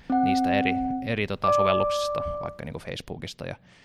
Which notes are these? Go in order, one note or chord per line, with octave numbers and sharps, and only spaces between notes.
C4 F#5
D5 D6